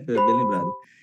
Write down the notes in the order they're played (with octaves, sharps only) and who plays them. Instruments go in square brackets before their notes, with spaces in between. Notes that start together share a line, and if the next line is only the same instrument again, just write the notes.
[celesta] G4 C5 B5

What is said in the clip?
bem lembrado.